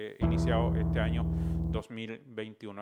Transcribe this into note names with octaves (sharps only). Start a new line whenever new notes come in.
B1 E2 E3